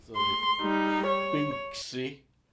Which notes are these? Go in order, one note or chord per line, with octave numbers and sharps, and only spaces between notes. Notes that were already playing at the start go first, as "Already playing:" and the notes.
C6
G3 D#4
C#5